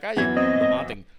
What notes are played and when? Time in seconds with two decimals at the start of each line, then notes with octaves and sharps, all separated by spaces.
0.17 F#2 E3 B3 F#4 G#6
0.37 C4 D#5